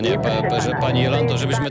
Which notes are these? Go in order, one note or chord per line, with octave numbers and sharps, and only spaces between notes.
E1 D2 D3 F#3 E5
A5
F#5
F#1 E2 B2 A5